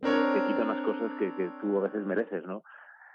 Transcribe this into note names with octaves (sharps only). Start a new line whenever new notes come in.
C4 D4 A#4 C#5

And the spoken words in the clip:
te quita unas cosas que, que tú a veces mereces, ¿no?